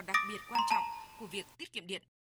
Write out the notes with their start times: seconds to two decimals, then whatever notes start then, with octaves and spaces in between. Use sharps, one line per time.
0.14 D6 D#6 A6 A#6 D7
0.55 A#5 C6
0.71 A5 A#5